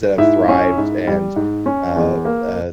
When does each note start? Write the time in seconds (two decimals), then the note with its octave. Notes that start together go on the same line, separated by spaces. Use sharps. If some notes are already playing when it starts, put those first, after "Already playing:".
0.18 G#2 E4 E5
0.49 C#4
0.78 G#2
1.07 G3
1.36 G#2
1.66 C#4
1.95 E2
2.25 A#3